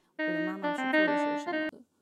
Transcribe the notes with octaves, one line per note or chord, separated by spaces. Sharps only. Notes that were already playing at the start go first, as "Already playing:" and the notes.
D#4
D4
C4
D#4
D4
F4
D#4